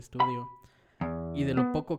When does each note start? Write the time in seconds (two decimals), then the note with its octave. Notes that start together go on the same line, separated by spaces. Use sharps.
0.20 B5
1.01 E2
1.57 B3